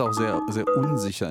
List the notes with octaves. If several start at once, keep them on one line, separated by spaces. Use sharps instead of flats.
D#6
D#4 D6
D#4
D#4
B4 D#6
D#4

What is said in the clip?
auch sehr, sehr unsicher